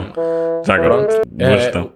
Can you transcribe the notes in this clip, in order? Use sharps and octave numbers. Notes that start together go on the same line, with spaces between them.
E3
E3
G#3
A3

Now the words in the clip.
Um, já agora. Pronto. Boa é, gestão.